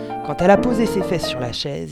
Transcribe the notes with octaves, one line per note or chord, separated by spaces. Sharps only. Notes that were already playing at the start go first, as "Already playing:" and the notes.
Already playing: A#2 A3 D4 F4
G5
G5
F5
F2 D#3 A3 C4 D5
C5
A#4
D5
D#5